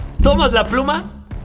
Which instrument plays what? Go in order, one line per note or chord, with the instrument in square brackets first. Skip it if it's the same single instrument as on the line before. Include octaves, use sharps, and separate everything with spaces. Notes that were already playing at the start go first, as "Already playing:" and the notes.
[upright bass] G3 G#3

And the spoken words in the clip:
tomas la pluma